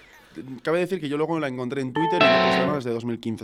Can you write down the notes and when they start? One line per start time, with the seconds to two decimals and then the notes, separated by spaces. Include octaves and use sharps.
1.96 A4
2.21 F#3 B3 C4 A4 C5 E5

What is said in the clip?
Cabe decir que yo luego la encontré en Twitter y no postea nada desde 2015